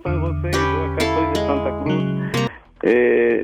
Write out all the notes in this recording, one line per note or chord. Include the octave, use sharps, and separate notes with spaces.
E2 D3
C#4 G4 B4
E4 A4 F5
G#3
C#3 F#3
C3 G3 A#3 A#5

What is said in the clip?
San José, yo acá soy de Santa Cruz, eh,